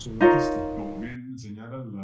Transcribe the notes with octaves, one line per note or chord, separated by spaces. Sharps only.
D#4 F4 A#4 C#5